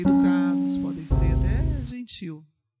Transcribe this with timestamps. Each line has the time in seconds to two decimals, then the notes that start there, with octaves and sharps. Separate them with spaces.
0.05 F#3 C#4
1.10 G#1 D2 C3